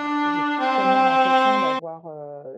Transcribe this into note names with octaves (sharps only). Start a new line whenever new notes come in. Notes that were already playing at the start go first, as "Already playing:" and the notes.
Already playing: D4
C4